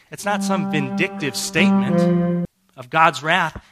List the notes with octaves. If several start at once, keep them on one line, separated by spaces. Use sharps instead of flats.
G3
G3
F3